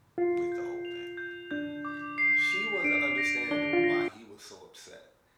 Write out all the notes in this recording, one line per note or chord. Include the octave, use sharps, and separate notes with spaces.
F4 C7
G6
F7
G6
D4 G6
D6
C7
F7
D4 D7
A#6
D4 G7
F4
A#6